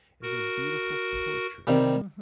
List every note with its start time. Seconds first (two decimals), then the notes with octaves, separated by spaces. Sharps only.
0.23 F#4 A#4
1.67 C3 D#3 G3